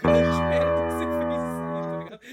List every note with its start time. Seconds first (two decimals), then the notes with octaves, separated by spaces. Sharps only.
0.04 E2 D5